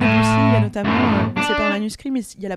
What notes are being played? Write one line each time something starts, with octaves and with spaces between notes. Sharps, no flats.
A2
F#2 A2
D4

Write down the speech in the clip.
Debussy, il y a notamment, bon c'est pas un manuscrit, mais il y a la